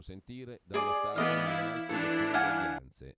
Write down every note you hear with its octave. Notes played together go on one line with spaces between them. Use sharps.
G#4 D5
E3 B3 D5 D#5 F5
E4 F5
E3 D4 E4 A4
F5 F#5 G#5